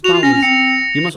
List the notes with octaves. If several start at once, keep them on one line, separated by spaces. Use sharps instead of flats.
F#4 F7
F4
C#4 A#6
C#4
C4 C#7